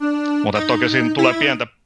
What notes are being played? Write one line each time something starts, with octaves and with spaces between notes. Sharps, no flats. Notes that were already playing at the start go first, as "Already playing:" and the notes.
Already playing: D4
D#4
E4
D#4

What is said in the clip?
Mutta toki siinä tulee pientä